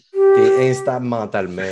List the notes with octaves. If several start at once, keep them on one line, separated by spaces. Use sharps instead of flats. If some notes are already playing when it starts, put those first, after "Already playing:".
G4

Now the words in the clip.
tu es, instable mentalement.